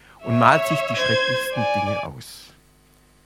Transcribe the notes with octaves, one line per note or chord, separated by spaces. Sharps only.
C#5 E5
C5 G#6
D5 G#5